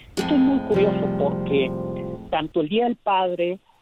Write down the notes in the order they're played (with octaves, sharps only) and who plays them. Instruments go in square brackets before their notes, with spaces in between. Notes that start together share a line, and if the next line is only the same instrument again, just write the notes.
[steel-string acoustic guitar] F2 A2 G#3
[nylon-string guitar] C3 F3 G3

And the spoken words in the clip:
Esto es muy curioso porque tanto el Día del Padre